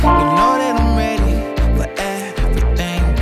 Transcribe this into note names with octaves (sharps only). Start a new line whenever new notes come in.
D4 F4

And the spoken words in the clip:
You know that I'm ready for everything.